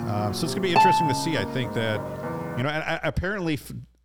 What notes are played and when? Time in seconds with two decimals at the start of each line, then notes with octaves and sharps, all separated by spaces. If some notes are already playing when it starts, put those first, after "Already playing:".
Already playing: A#1 A#2
0.16 F#3
0.45 C3
0.76 C#2 A5
1.05 C#3
1.34 A#3
1.64 G#2
1.94 F#1
2.23 E2